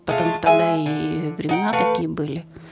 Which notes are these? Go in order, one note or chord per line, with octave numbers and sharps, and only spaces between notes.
G#3 A3 F4
G#3 E5 G#5
D3
D#4 F#5 G5
A3 F#4 B4 F5